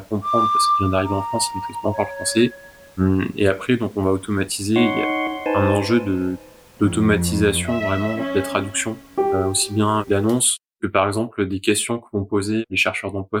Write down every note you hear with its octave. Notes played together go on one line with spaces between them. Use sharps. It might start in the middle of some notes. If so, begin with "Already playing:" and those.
D6
A#5
C#5
D#4 C#5 F#5 C6
D#4 B4 C5 G#5 A5
F2
E5
C#4
G4